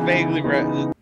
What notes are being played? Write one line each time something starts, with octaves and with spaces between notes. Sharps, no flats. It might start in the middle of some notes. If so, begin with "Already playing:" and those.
Already playing: C#3 E3 B3 D#4
C#3 E3 B3 D#4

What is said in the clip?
vaguely re-